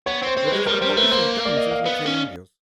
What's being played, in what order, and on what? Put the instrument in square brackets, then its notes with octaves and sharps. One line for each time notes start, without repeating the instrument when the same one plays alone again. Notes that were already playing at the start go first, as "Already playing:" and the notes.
[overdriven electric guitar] B3 [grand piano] C#5
[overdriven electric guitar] C4 [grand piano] C5
[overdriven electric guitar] C4
[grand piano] B4
[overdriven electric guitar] G#3
[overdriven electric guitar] G3 [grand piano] A#4
[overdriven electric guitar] G3 [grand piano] C5
[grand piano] A#4
[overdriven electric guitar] A3 [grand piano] B4
[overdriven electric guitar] A#3 [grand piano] C5
[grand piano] D5
D#5
F5
[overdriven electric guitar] B3
C#4